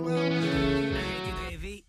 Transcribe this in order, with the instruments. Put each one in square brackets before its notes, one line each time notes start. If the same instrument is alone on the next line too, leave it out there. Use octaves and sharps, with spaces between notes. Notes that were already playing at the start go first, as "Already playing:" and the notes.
Already playing: [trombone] E3
[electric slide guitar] C#4
B3
[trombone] C#3 [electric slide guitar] A3
[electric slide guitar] F#3